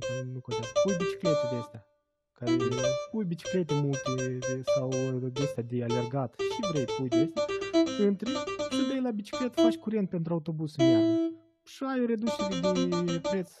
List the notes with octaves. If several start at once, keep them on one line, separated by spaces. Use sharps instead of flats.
C5
A4
C5
D5
C5
G4
D4
E4
G4
A4
C5
D5
C5
A4
C5
D5
C5
C5
D5
C5
A4
C5
A4
G4
A4
D5
C5
A4
E4
D4
G4
G4
E4
C4
C4
D4
G4
D4
C4
D4
E4
E4
D4
D4
C4
D4
C4
D4
C4
D4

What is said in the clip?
con- nu contează. Pui biciclete de astea, care Mm. pui biciclete multe sau de astea de alergat și vrei pui de astea, intri și de la bicicletă faci curent pentru autobuz să meargă. Și ai o reducere de preț